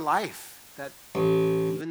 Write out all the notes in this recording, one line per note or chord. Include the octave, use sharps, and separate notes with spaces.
A1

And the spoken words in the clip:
life even